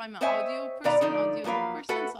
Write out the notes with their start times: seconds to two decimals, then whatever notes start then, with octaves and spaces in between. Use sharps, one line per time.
0.21 C4 C5 C#5 D#5 E5 G#5
0.84 B2 D#3 B4 D5 F5 A#5
1.01 D3 F3 D#4 D5
1.44 F3 F#3 A#3 B4 F5
1.89 A3 F#4 A4 B4 F#5